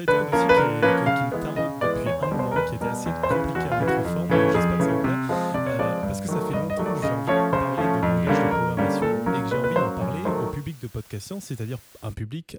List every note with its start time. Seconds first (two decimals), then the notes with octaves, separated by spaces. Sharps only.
0.08 D3 B4
0.32 F3 A#3 C#4 A#4
0.49 B4
0.56 D3 A#4
0.82 F3 A#3 C#4 B4
1.06 C#3 F5
1.32 E3 G#3 B3
1.56 C#3 D#5
1.81 E3 G#3 B3 D5
2.06 E2 C#5
2.23 C5
2.31 B2 G3
2.39 C5
2.51 A#4
2.56 E2 B4
2.81 B2 G3 A#4
3.06 E2
3.23 C5
3.30 C#3 B4
3.35 E3
3.55 E2 F#4
3.72 F4
3.80 C#3 E3
3.88 F#4
4.05 F2
4.29 C#3 E3 A3 C#4
4.54 F2 G#4
4.80 C#3 E3 A3 C#4
5.04 C3
5.29 F3 G#3 C4
5.54 C3 D5
5.66 C#5
5.79 F3 G#3 C4 D5
6.03 G2
6.29 D#3 F#3 A3
6.53 G2 D#5
6.70 D#5
6.77 D#3 F#3 A3
6.86 D5
7.02 C#3 D#5
7.27 F3 A3 C#4 C#5
7.53 C#3 C5
7.77 F3 A3 C#4
8.02 F2
8.27 D3 G3 A#3 C#4
8.51 F2 A#4
8.77 D3 G3 A#3 C#4
9.02 A#2 A4
9.26 F#3 A#3 C#4 A#4
9.51 A#2 B4
9.64 B4
9.76 F#3 A#3 C#4 C5
10.00 F#2 C#5
10.25 D#3 F#3 A3 C5